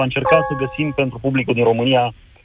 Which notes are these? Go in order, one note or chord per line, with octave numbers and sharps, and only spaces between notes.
C5 G#5 C#6 G#6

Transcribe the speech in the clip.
a încerca să găsim pentru publicul din România